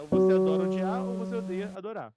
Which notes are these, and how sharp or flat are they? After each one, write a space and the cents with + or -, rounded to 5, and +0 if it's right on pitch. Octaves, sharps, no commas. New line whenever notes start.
F#3 +30